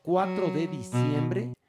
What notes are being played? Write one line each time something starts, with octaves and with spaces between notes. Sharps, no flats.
F#3
B2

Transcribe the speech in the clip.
4 de diciembre,